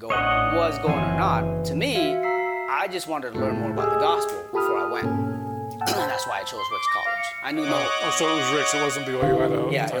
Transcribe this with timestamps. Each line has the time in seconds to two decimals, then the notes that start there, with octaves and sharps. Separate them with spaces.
0.10 A1 D4 C#5 D#5 F#5
0.86 F#1 E3 C4 G#4
1.95 F#4 E5 F5 C#7
2.23 F5 A#5 E6 B6 C7
3.34 C#2 A2 A4
3.77 G4 G#4 D#5 E6
4.53 F4 G4 A4 B5 D#6 F6
5.02 G#2 B2 A#3 C#4 A4 G#5
5.81 F#5 G5 A5 E6
5.98 C5 A5 B5 E6 G6
6.57 C6
6.71 D6
6.88 A#6
7.05 F5
7.17 C#7
7.56 C#5 D#5 F#5 D6
9.22 D3 E3 G4 F5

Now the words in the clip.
go was going or not to me i just wanted to learn more about the gospel before i went and that's why i chose Ricks college i knew no Oh, oh, so it was Ricks. It wasn't BYU Idaho. at the yeah, it